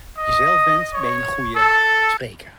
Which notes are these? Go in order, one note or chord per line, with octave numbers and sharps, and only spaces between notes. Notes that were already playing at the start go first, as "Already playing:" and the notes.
D#5
C#5
A4